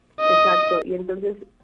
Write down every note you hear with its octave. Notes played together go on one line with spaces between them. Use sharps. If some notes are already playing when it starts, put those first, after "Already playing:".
D#5